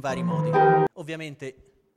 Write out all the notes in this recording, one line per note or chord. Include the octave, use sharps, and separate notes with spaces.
F3
D#3
E3 D#4 G4 A#4 D#5